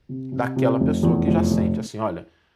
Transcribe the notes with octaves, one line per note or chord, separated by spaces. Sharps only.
C3
C3
C3
F1
E2
F1
F1